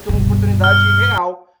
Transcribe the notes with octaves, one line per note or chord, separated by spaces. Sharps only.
G2 B2
F6